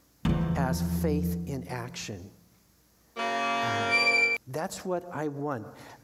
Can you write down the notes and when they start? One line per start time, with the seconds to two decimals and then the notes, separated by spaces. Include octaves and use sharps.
0.25 E2 F3
3.17 C#3 F#3 A#3
3.91 D7